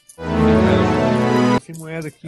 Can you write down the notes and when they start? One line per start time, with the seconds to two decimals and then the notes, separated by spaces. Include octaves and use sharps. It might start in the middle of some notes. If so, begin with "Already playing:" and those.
0.17 E2 D#3 A3 B4
0.50 G#2 F#3 A3 C#5
0.82 B2 A3 A5
1.14 B2 G#3 B3 B5